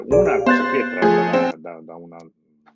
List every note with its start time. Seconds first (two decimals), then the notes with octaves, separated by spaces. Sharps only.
0.11 B1 G#4 D5
0.25 G4 F5
0.46 B3 C5 F#6 A6
1.02 F3 A3 G#4
1.33 C4